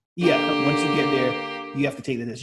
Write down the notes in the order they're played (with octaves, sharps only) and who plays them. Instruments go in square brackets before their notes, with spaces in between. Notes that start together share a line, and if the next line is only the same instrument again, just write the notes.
[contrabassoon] D3 [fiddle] A#3 G4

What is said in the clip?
Yeah, once you get there, you have to take the test.